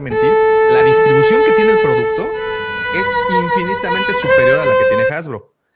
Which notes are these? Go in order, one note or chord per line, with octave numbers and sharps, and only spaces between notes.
A4
B4
B4
C5
C5